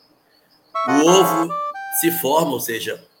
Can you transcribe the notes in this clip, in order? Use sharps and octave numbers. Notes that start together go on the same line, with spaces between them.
E5 C#6
F4 F#4 A4 D#5 F#5
E4 G#4 A4 C5 C#5 F5
D5
G5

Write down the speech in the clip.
O ovo se forma, ou seja,